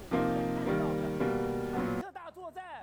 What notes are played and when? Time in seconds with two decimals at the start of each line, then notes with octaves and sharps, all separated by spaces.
0.11 C3 F3 A#3 D#4
0.66 D#3 G3 A#3
1.20 B2 G3 A#3
1.73 A#2 F#3 B3